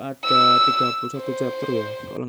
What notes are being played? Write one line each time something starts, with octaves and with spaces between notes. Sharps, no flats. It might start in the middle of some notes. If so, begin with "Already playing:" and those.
E6
C5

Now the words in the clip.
ada 31 chapter ya kalau